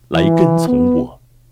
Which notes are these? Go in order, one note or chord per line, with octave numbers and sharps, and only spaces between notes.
E3
B3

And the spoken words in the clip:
来跟从我，